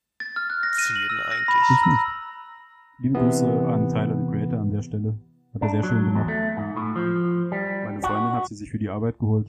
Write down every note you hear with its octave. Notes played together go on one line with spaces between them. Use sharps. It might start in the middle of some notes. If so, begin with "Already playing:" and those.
A6
F6
F#6
A#6
D#7
F#7
E6
A#6
B5
A#5
E6
C3 E3 B3
D4
F#3
E2
A3
G#2
A2
F3
G3
F#4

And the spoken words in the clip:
Für jeden eigentlich. Ich nicht. Liebe Grüße an Tyler, the Creator, an der Stelle. Hat er sehr schön gemacht. Meine Freundin hat sie sich für die Arbeit geholt.